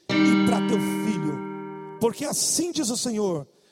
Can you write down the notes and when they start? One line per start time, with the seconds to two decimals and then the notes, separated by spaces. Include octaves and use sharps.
0.09 D#3 G3